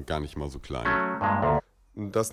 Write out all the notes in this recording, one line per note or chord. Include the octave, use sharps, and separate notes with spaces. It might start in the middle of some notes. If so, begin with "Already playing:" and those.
F#3 A3 C#4
G2 A#2 G#3
D2 A#2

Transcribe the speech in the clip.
gar nicht mal so klein. Das